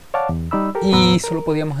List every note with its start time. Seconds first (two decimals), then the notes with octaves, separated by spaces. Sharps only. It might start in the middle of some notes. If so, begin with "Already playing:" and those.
0.14 C#5 D5 F5 F#5 A5 D6
0.29 E2
0.51 G3 D#4 D5 B5 E6
0.75 G4 A4 A#4
0.92 E2 A2 B3 B4 A#5 E6
1.24 A#4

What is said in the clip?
y solo podíamos